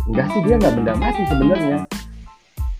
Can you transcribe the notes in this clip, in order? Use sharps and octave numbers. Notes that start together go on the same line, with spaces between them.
G2
E4
D3
D4
G#2
F3
G#4
G4
F5
G#3
E4
F#2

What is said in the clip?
Enggak sih dia nggak benda mati sebenarnya.